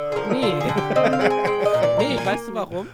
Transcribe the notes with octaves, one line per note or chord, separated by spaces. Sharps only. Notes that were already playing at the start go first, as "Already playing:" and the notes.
Already playing: D3
G#4
F3 A#4
D3 F4
G#4
D3
G4
C4 D#5
F5
G#3
G#5
G#3 G5
D#5
A#2
D5
A#3 A#5
G#5
A#3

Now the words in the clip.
Nee. nee, weißt du warum?